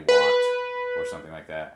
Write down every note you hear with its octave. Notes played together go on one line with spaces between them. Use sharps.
B4